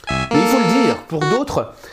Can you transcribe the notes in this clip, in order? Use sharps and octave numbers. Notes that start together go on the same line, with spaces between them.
C2 E5 G#5
A#3 A4
F#4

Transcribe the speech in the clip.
Mais il faut le dire, pour d'autres,